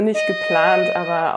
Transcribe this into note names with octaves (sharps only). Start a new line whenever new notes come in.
D#5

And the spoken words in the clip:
nicht geplant, aber